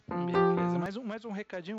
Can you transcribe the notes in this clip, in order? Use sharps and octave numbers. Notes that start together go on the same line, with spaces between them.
F3
F3 G4
F3